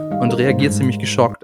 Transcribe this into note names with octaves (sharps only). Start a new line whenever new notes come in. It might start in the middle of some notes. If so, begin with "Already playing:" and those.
Already playing: D#3 D#5
G3 F5
A#4
G#2 C5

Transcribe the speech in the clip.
und reagiert mhm. ziemlich geschockt.